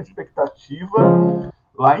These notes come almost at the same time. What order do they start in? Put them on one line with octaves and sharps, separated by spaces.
C#3 F3 G#3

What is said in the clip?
a expectativa lá